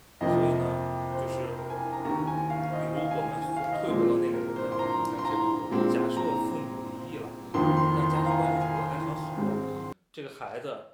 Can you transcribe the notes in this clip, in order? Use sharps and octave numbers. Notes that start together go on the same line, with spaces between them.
F2 C3 F3 A#3 D#5
C5
A#4
G#5
A#5
D#2 D#3 A#3 A#5
G#5
F5
C5
D#5
F5
G#5
G#5
G#5
F5
D#5
A#2 F3 G#3 C4
A#4
C5
C6
A#5
C6
A#5
A#2 G#3 C4
A#5
F2 D#3 A#3 C6
C6
C6
A#5
F5
G#5
F5
G#5
C6
G#2 G#3 C4
C6